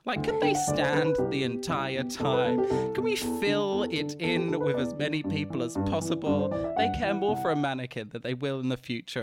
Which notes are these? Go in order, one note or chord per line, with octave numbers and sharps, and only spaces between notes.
D2
A4
D3 G5
F#5
D2 D5
C5
D3 B4
B4
C2 G4
B2
C2
B2
C2 A4
B4
B2 A4
G4
C2 A4
B2
E2
D3
E2
D3
E2 A4
G4
D3 A4
B4
E2 D5
D3
G2
E3
G2
E3
G2
C5
E3 D5
E5
G2 F#5
E3
C2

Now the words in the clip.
Like, could they stand the entire time? Can we fill it in with as many people as possible? They care more for a mannequin than they will in the future.